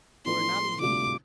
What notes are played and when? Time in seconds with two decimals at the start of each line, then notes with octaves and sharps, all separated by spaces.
0.25 A2 F3 B3 D4 A4 C6
0.81 D2 C3 G3 D4 F4 D6